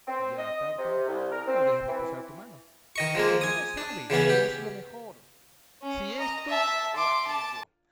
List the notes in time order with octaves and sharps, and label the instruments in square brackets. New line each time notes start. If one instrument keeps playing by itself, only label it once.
[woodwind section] C4
D#5
C3
C2
A#4
C4
E3
[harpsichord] D#3 D#5 C#6
F3 G#3 A#3
G#5 D#6
D4
C#3 E3 B3 C#4
G4
[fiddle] C#4
D#5 A#5
E5 A5
C6 D6
A5